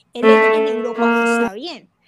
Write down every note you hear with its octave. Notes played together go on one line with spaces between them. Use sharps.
A3
A#3